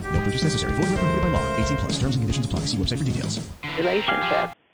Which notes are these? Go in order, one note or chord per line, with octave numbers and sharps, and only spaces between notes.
G4
A3 A#4 C5
D3 E3
C4 A#4
G4 F5 G#5
F3 G#4